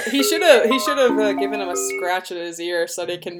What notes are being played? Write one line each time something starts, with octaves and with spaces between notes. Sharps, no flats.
G#4
C#7
D#5
C6
D#6
C#4
F5
D#7
G4
C#7